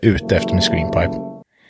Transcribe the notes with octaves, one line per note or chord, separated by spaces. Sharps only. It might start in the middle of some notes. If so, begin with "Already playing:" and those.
F#1 C#3 E3 G3 A3 A#3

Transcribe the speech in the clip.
ute efter med screenpipe,